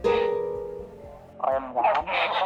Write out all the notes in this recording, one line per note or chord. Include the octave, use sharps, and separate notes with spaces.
G#4 A#4 B4 D5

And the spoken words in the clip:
Keren kan?